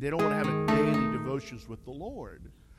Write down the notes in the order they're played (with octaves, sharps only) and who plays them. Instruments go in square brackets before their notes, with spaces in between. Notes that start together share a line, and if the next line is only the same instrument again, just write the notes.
[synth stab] G#3 [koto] G#4
[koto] D#3
[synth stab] A3 [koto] D#4
[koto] D#4